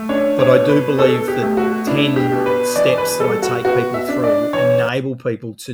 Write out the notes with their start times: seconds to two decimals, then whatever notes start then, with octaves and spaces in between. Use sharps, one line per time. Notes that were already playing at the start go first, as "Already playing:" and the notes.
Already playing: A3
0.09 D4 C#5
0.39 C#5
0.54 B2
0.69 B4
0.98 B2 A4
1.28 G4
1.42 A3
1.57 F#4
1.87 D4 E4
2.16 G4
2.32 B2
2.46 B4
2.76 E3 D5
2.98 B4
3.20 G3 A4
3.42 F#4
3.65 B3 F#4
3.94 E5
4.09 D4
4.24 D5
4.53 E3 C#5